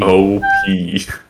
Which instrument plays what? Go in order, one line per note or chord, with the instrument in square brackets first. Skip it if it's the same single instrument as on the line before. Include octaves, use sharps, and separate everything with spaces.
[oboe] G5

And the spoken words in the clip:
OP.